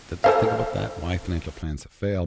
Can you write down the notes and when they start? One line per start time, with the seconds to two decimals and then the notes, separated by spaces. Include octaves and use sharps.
0.24 A4 C5 F5